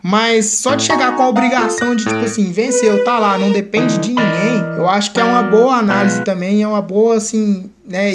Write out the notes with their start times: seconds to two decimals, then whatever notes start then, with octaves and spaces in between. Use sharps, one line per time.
0.69 A2
0.90 D#4 F#4 G#5 A#5 C#6
1.36 F5 F#5 A#5 D#6
1.58 F4 A4
1.78 F#6 A#6
2.06 A2 A4 D7
2.64 B4
3.14 A#4
3.76 D3 E3 D#4
4.17 E3 A#4 D5 D#5 B5
5.15 F#3 A#4 D5
5.90 B2 G#3 B3 F4 B4